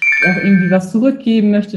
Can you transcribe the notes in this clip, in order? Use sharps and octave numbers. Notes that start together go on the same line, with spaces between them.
D7
C#7
A6
D7
G6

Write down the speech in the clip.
ja auch irgendwie was zurückgeben möchte.